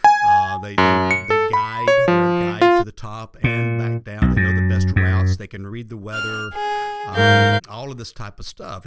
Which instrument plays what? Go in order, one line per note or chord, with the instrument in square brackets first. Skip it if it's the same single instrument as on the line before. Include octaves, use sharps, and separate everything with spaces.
[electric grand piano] G#5
F#2
C#7
A4
B5
C#5
F3
F4
[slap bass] A#2
B1
F#2
F#2
[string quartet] F6
G#4
G#2 A#4 F5 G6